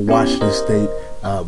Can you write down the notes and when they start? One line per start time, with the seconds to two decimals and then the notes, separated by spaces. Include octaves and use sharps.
0.08 B3 C#4 E4 G4
0.41 A#4 C5 D#5